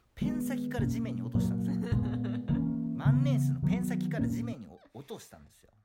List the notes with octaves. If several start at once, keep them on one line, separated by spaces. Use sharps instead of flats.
D#3 G#3 B3
B2 A#3 C#4
A#2 F#3 A#3
A#2 G#3 B3
E3 A#3 C#4
C#3 E3 B3
D#3 F#3 B3
A#2 A#3 C#4